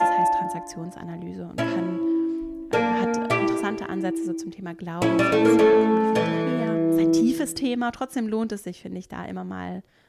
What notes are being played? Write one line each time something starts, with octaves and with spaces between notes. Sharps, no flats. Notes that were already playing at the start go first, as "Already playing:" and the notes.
Already playing: D4 F4
C#4 E4
A#3 D4
E4 G4
C#4 E4
G3
A3
A#3
A3 C#4
E3 G3